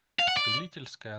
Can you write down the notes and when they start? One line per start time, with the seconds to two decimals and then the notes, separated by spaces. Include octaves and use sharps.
0.20 F5
0.28 F#5
0.37 D5